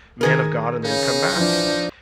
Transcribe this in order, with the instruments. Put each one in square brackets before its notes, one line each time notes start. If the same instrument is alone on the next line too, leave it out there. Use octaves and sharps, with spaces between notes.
[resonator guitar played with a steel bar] D#3 G#4 A#4
[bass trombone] C#3 [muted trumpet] D#4
[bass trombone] E3 [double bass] F3 D4